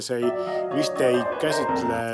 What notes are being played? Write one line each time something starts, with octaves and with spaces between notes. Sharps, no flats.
F#3 D5 E5
F#3 D#5 F5
D4 C#5 D#5
D4 C#5 D#5
C5 D5
D4
B4 C#5
D4
A#4 C5
F2 A#4